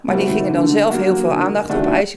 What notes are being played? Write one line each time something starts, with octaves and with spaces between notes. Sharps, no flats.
G3 A3 A#3 C4 F#4
D#3
D3
F#3 A#3 F#4
D3
A#2 D#3 A3 D4 F#4